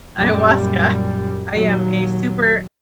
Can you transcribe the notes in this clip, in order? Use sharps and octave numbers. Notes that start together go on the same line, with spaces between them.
F#2 A#2 G3
D#2 A#2 F#3